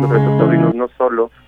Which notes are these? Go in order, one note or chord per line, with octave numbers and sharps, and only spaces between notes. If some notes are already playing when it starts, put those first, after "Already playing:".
Already playing: C#3
G#3
E3